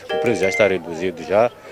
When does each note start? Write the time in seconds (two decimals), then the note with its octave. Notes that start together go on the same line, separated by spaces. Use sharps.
0.09 G4 A#4 D#5 G5 G#6
0.26 D7
0.43 C7
0.54 C7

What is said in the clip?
O preço já está reduzido, já